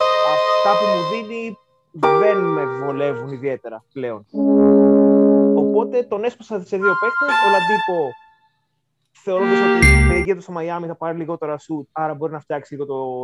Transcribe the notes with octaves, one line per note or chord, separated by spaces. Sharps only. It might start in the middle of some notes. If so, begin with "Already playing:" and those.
C5 D#5
G4 A#4 D6
G#3 C#4
C6 F6
A5
A#3 G4
C#2 C7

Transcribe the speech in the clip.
αυτά που μου δίνει δεν με βολεύουν ιδιαίτερα πλέον. Οπότε τον έσπασα σε δύο παίχτες. Ο Λαντίπο, θεωρώντας ότι πήγε στο Μαϊάμι θα πάρει λιγότερα σουτ, άρα μπορεί να φτιάξει λίγο το